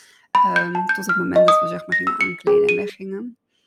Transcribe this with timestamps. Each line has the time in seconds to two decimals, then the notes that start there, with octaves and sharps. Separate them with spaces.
0.35 B5
0.56 G6
0.75 A5
0.89 G6
1.09 F6
1.36 D#5
1.48 D#6
1.92 A#6
2.07 E6
2.21 C#7
2.47 G#4
2.69 D#7